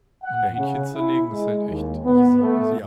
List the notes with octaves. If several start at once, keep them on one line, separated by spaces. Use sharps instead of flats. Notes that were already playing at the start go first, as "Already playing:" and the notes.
F#5
C#3
E4
G#3
D#2
B3
A3